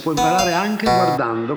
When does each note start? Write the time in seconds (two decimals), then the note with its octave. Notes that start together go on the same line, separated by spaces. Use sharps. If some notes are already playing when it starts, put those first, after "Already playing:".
0.17 B3
0.39 F5
0.86 B2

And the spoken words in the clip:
può imparare anche guardando